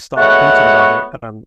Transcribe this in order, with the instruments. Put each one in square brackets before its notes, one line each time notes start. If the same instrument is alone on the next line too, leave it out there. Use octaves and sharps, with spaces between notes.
[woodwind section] G#3 A3 B3 F#4 C#5 F#5